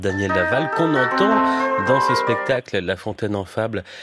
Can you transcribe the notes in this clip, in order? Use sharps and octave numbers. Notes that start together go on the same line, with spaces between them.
A5
D#4
G4
A4
F#4
C4
A3
C5
G3
A#4
D5